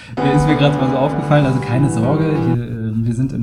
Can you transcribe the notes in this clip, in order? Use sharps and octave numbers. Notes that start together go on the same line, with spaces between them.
D2 B3
D3
D2
D3
G2
E3
G2
E3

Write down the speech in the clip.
äh, ist mir gerade mal so aufgefallen, also keine Sorge, hier, äh, wir sind in